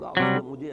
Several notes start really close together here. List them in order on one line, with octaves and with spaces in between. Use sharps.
F#3 C3 G3